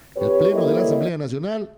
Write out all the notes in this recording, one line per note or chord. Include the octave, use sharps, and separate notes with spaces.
F2 G4 B4 C#5
G3 A#3 E4 A4 C#5 D#5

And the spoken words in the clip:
el Pleno de la Asamblea Nacional.